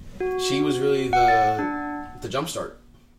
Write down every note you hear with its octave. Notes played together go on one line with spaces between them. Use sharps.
F#4
F#5
A6
D4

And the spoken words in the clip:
she was really the the jump start.